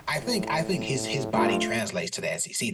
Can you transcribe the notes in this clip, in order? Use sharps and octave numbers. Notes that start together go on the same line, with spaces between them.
A2
G2 A3 F4